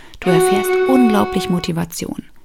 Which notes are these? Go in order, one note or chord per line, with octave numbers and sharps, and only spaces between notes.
F#4
F#4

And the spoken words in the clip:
du erfährst unglaublich Motivation.